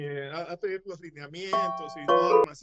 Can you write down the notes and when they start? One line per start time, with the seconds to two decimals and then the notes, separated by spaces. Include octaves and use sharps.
1.53 E5 G5 C#6
2.08 F4 B4 C#5 C#6
2.30 G#4 A4 B5